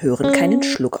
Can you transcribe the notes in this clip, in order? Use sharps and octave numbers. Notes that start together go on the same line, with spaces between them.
C#4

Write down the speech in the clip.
Hören keinen Schluck